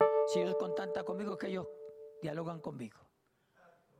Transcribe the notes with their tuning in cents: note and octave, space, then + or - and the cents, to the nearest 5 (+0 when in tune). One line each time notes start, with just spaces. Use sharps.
A4 +0 D5 +0